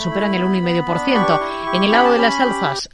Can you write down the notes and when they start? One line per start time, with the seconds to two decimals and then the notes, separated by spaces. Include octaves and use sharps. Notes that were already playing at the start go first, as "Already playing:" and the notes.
Already playing: A3 B5
0.11 E4
0.37 B3
0.62 B3
0.88 D4
1.14 G4 C#6
1.40 E4
1.66 G4
1.92 C#4 B5
2.05 A5
2.17 C#4 B5
2.44 G4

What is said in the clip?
superan el 1,5%. En el lado de las alzas